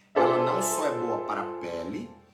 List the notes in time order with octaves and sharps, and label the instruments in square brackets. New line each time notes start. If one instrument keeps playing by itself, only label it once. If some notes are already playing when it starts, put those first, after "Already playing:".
[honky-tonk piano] F4 G#4 A4 C5 D5 E5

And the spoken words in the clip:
Ela não só é boa para a pele,